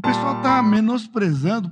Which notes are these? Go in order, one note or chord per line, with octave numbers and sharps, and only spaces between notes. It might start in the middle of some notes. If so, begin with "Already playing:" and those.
A#2 G3 A5
B5